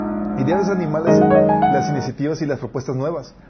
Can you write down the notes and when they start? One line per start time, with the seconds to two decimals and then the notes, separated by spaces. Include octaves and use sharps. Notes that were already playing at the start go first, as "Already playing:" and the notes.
Already playing: A#1 G#2
0.51 G#5
1.07 F#2 D#3 G#3 D#5
1.21 F#5
1.30 C#5
1.35 D#5
1.49 G#5
1.62 F#5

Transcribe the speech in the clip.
Y debes animales las iniciativas y las propuestas nuevas.